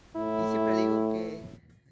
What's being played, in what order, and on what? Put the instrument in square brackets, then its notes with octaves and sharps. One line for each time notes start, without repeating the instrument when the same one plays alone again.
[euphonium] A2 [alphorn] E4